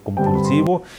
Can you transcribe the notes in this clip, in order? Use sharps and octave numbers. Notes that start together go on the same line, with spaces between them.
G2 D3 G3 C4 G5
A5
B5
C6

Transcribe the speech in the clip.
compulsivo,